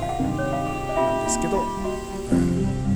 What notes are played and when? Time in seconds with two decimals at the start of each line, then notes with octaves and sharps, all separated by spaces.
0.02 F5
0.09 G#4 F#5
0.38 C#5
0.53 F5
0.67 G#4
0.89 D#5
0.96 F4 E5
1.26 F4
1.55 F4
1.84 F#4 D#5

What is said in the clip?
はい、なんですけど、うん、